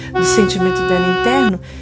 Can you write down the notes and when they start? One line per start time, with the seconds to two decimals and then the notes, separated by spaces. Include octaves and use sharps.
0.15 F#4
0.59 F#4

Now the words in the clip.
do sentimento dela interno